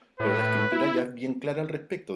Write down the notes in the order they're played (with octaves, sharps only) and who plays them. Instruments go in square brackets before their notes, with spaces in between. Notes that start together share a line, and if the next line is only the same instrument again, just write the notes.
[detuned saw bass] A2 [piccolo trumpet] B4
[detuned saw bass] E4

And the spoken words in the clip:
Pero la escritura ya es bien clara al respecto.